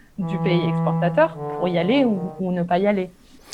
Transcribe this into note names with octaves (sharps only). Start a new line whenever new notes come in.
E3
D3
D3
D#3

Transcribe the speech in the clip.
du pays exportateur pour y aller ou, ne pas y aller.